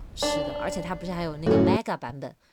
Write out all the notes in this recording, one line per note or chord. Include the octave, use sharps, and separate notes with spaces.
D4
F#2 A2 C#4 F#4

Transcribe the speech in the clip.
是的，而且它不是还有那个 Mega 版本，